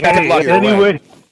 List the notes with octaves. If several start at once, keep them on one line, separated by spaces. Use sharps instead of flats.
A5
A5